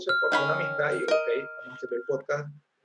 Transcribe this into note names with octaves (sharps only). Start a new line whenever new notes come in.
F6
D#3 C#4 B5
A#4 D#5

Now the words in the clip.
se formó una amistad y, ok, a hacer el podcast